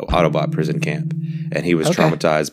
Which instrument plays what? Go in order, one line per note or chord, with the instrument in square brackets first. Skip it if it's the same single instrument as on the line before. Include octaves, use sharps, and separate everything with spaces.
[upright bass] D3 E3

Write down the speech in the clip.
Autobot prison camp, and he was Okay. traumatized